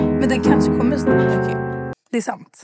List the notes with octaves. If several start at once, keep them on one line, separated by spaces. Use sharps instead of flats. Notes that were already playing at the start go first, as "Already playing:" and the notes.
Already playing: E2 D#3 G#3
E2 D#3 G#3
C3 F#3 A3 C4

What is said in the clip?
Men den kanske kommer snart. Okej. Det är sant.